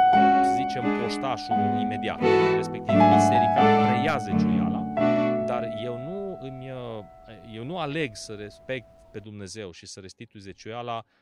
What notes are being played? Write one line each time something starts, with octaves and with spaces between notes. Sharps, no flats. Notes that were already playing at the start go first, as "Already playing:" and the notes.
Already playing: F#5
G#3 C#4 F#4 F#5
G#3 D4 G#4
G#2 G#3 B3 F#5
G#2 E3 B3 F#4 A4
G#2 F#3 A3 D4 E5
G#5
F#5
G#5
A2 G#3 D4 A4 D5 F#5
F#2 D3 A3
B2 A3 D4 F#4 E5